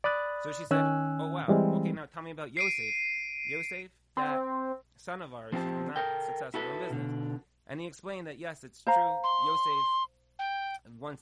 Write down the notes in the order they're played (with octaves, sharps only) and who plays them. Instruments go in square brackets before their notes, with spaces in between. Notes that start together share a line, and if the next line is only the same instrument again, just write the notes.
[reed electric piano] D5 B5 D#6 F#6 A6
D#3 C#4 G#5 E6 F#6
E3 G3 G#3 C4
[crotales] C7 D7 D#7
[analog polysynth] C4
[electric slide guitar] F3 C4 G4 C5 A5
A4 A#4 G5
E4 F#4 A4 B4
B2 D3
[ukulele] C5 F5 A#5
[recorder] C6
G5